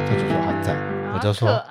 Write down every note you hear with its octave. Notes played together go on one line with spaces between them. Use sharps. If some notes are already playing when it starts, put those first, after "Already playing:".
Already playing: G1
G3
E3
G2
G1
G3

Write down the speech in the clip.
他就说他在，我就说